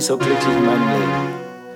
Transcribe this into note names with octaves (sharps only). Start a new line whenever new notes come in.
C#3 F4